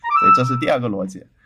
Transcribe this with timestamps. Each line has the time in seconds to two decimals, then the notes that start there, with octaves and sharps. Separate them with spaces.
0.04 A#5
0.10 D6
0.16 E6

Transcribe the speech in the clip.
所以这是第二个逻辑。